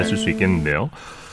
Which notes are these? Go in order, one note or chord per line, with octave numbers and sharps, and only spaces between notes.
A3